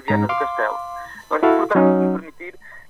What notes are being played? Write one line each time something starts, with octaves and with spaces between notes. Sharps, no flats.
G#2 A#5
F5 C6 D6
E4 F#4 A4 F5
F#3 C#4 D#4